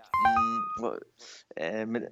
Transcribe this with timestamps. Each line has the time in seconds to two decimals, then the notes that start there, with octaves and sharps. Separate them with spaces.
0.14 C6
0.25 G5
0.36 D#6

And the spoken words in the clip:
Mm, eh,